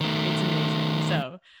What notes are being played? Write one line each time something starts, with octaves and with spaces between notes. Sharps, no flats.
D#3 A3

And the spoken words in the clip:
It's amazing. So,